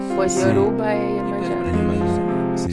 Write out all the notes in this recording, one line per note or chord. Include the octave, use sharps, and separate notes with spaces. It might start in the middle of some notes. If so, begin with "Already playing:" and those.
Already playing: G3 C4
F4
C3
A#3
F4
F4
F4
G#3
F3
C3